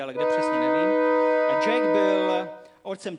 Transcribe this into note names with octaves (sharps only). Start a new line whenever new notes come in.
D#4 B4